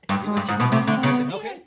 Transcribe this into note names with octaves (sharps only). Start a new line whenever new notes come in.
G2
G#3
G2
G#2
B2
C3 A3
D3 A3
C4
C#3 B3